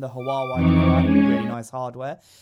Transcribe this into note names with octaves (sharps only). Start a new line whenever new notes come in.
D6
F2 E3 C4 D#4 C#6 D6
G#3 C#4 C#5 G#5